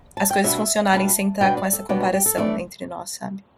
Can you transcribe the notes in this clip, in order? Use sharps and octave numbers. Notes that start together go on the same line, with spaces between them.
A5
G5
B2 G3 D4 E5
B2 G3 D4 A5
B2 B3 D4 G5
D5
A4
B2 B3 D4 G4
G4
G4
A4
E3 A3 D4 D5